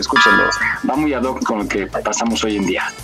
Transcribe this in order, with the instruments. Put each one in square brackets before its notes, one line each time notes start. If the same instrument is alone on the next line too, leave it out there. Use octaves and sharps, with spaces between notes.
[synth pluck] B5 D6 D#6 F6 G#6 A6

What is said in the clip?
escúchenlo, va muy ad hoc con lo que pasamos hoy en día.